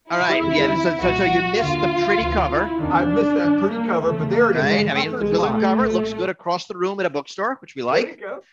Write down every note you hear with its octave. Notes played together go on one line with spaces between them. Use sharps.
E4
E2 C3 D#3
C2 A#2 F#4
D#2 D3 F4
D2 C3 E3
E4
E2 C3 D#3 D4
G2 D#3
A#3
E2 C#3 E3 A3
A#3
G2 E3 G#3
A3
C2 B2 G#3
A3
C2 A#2